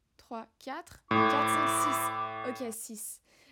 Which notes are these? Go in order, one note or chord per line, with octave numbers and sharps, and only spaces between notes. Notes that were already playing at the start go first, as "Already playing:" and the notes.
A2 E4 D6